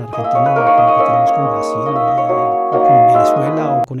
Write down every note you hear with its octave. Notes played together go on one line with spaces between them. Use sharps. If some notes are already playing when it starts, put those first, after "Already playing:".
Already playing: G#4
A#3 E4 D#5
E5
C#5
B4
A#3 D#4 A#4
C#5
D#5
D#5
A#3 C#4 E4 E5
D#5
C#5
G#3 D#4
A#3 D#4 D#5
E5
D#5
C#5
F#3 A#3 E4
F#3 A#3 D#4
G#3 D#4 E5
D#5
D#5
B4
A#3 E4